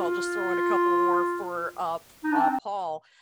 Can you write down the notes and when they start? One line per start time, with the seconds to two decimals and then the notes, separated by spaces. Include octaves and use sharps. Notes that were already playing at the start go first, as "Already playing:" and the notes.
Already playing: F4
2.24 D#4
2.31 D4
2.40 C4